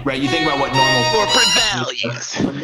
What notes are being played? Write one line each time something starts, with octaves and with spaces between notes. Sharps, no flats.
F#4
D#4 A#5
B5 F6